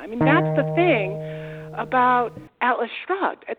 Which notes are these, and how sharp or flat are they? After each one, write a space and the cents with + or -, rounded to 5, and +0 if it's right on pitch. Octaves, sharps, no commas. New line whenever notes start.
D#3 +0 A#5 +0